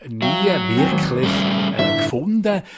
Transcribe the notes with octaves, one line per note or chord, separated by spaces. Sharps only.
F#3 E5 F5 G5
C4 G5 G#5
G#1
G3 A3 C#4
G1 A2 D3 E5